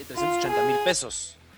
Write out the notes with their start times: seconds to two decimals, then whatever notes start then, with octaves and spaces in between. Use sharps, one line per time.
0.15 F4
0.47 G#4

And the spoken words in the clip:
y 380 mil pesos.